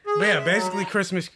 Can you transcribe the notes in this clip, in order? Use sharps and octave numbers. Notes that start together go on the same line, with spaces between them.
G#4
G#3
E5
F#3
A#5